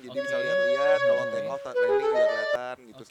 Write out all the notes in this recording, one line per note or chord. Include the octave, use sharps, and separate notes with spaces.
C#5
B4
G#4
A4
D#5
D5